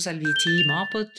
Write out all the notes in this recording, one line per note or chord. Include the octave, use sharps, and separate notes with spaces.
G6
G7
A6
F7
A6